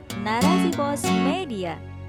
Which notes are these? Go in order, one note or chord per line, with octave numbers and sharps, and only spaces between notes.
A#2
F#3 A3 C#4 F#4
A#2
F#3 A3 C#4 F#4